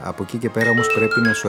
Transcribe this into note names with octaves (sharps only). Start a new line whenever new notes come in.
A#6
A4
E7
F6
G#6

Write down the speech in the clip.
Από εκεί και πέρα όμως πρέπει να σου